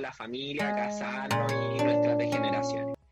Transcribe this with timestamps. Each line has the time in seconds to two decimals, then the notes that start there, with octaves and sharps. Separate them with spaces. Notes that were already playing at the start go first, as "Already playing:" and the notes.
0.59 G#3
1.31 A#2
1.49 C#5
1.79 D4
2.32 C#4